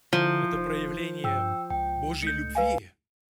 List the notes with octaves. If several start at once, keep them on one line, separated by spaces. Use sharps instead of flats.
D3 F3 E4
F1 D#4 C5
G2 G5 E6
C#2 G5
A3 G6 C#7
B4 F5 G#5